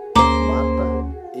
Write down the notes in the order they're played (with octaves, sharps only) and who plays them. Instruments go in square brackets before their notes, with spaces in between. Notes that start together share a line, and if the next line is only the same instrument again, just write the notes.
[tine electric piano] D2 C#4 [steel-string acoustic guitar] A#3 C5 [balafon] A#5 D6